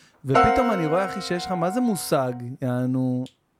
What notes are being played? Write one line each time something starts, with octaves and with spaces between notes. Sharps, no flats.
C4 A#4 F5 F#5 E6